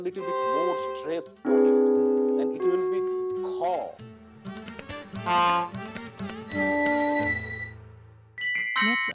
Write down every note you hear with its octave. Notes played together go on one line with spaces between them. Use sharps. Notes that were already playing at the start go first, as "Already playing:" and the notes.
G4 C5
C4 D4 E4 G#4 B4 C#5
F#4
F3
D4 B6
B6 F#7
C7 D7
C6 E6 G6 A#6 C#7 F#7